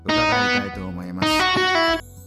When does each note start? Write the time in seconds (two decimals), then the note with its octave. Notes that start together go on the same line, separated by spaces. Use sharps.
0.09 D#4
0.32 B3
1.22 D#4
1.40 F#4
1.57 F#4
1.75 E4